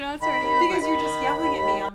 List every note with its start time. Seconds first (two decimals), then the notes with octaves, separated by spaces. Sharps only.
0.21 D#3 B5
0.41 D#2
0.60 D#2
0.81 D#3 B5
1.01 D#3
1.21 D#2
1.41 D#2
1.61 D#3